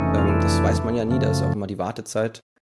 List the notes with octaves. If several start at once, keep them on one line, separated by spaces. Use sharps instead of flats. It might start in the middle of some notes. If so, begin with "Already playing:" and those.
Already playing: F2 C3 E3 A3 C#4 D#4
F4
D4 E4
F#2 C#3 F3 A3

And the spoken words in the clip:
Ähm, das weiß man ja nie, da ist ja auch immer die Wartezeit,